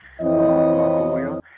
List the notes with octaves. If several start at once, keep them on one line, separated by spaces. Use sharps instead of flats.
F2 E3 C4 E4 C#5 D#5